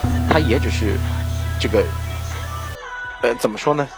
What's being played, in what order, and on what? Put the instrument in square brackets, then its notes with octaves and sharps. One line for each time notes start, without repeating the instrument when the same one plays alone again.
[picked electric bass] E2 A#2 B3